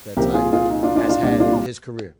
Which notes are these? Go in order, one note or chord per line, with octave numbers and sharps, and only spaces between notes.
C2 A#2 F3 G4 A#4
F4 G#4
F4 G#4
D#4
D4 F4
D4 F4
D4 F4
C2 A#2 G3 D4
D4 F4